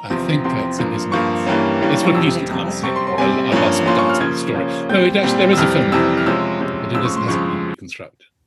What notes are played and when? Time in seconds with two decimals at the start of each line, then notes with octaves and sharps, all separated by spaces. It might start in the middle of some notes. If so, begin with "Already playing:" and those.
Already playing: A#5
0.10 E2 C3 F3 C4
0.44 E2 C3 F3 C4 C6
0.78 G2 F3 A#3
1.12 G2 F3 A#3 C#6
1.47 G2 E3 G3 A#3 C#4
1.81 G2 E3 G3 A#3 C#4
2.06 C#6
2.15 F2 C3 G3 E6
2.49 F2 C3 G3
2.83 C3 G3 C4 C#6
2.96 C6
3.07 C6
3.18 C3 G3 C4 G#5
3.52 G2 F3 A#3 C#4
3.86 G2 F3 A#3 C#4 C6
3.99 C#6
4.10 F6
4.20 C#3 F3 A#3 C#4 G#6
4.55 C#3 F3 A#3 C#4
4.89 A#2 G3 C4 G6
5.23 A#2 G3 C4
5.53 E6
5.57 F2 C3 E3 G3 F6
5.92 F2 C3 E3 G3 E6
6.17 F6
6.26 C3 F3 G#3 C#4 E6
6.61 C3 F3 G#3 C#4
6.94 F2 C#3 F3 G#3 E6
7.05 C#6
7.16 C6
7.28 F2 C#3 F3 G#3 C#6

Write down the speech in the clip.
I think it's in his notes. It's for a piece you can't it? see anymore, a, a lost oh. dance called story. Though it actually, there is a film of it, but it is, oh. hasn't been reconstructed.